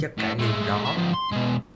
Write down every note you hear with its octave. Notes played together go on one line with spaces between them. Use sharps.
A2
G#3 A3
A2 E5
F3 B3
C6
B2 G#3